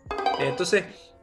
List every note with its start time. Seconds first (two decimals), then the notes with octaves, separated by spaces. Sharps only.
0.11 G#4
0.18 G4
0.26 G5
0.34 B5
0.41 B4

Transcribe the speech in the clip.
entonces,